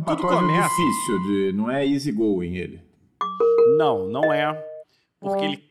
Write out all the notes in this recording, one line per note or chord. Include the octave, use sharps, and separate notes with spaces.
B5 C6
D6
A#4
A#4
D#5
G3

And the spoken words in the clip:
Tudo começa... difícil, de, não é easy going ele. Não, não é, porque ele